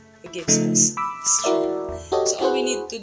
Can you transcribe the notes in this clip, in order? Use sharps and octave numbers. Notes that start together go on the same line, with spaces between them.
C#3 F3 A3 D#4
B5 D6 E6
E4 F#4 A#4 D5 E5
F#4 G4 A4 C#5 D#5
E4 F#4 G#4 B4 C5 F#5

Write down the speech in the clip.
who gives us strength. So all we need to